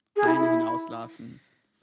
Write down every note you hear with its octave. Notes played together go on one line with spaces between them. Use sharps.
G#4
E4
E4